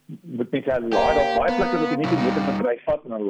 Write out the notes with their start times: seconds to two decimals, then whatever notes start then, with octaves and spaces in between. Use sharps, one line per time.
0.93 A#3 G4 C5 G#5
1.49 B3
2.04 C3 F#3 E4
2.18 G3 D#4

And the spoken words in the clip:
met net 'n laai, daar's baie plekke wat jy net jou motorbattery vat en dan